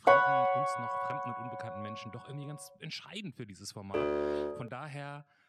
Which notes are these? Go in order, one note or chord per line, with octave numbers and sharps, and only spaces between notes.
C#5 F#5 B5
D2 A4 D5